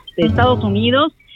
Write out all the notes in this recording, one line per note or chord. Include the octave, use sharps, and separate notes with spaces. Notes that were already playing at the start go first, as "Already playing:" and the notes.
A3
F#2
B2
G#2